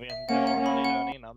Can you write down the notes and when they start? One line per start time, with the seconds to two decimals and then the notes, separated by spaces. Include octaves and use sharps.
0.10 E5
0.29 A#3 C#4 F#5
0.47 F#5
0.57 A#3 C#4
0.66 B5
0.85 F#5